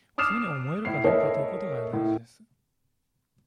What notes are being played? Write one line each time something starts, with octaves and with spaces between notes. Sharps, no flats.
D6 D#6 F6 C7 E7
A2 E4 C7
A4 A#4 C#5 D#5 E5
A2